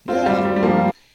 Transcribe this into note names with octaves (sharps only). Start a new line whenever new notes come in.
C4 F4
G3
G3
G3
F3 A#3